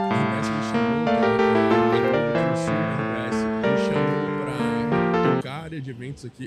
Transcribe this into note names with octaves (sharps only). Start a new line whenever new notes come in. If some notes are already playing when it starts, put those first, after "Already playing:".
Already playing: G3 F5 A5
A2
A2
A#3
A3 D5 F5
G4 A#4
A3 G4 A#4
E4 G4
A#2 F4 A4
G4 A#4
A#2 C5
A#4 D5
E3 C5 E5
A2
A2
A3
G3 A#4 D5
D3
D3
A#3
F3 G4 A#4
F4 A4
C3